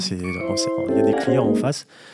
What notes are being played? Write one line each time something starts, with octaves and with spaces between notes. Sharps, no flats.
C#6 D6
E4 C5
C4 C#4 E4 G4 A4
D5 F5 F#5 G#5 A#5
C4 C#4 F#4 G#4 C5
G#3 A#3 D#4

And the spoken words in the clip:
C'est- il y a des clients en face.